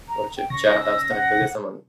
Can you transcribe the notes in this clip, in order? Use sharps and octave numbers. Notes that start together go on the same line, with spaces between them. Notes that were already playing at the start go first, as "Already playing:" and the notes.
A#5
G5
C#3 C#6 A#6
E6
F#5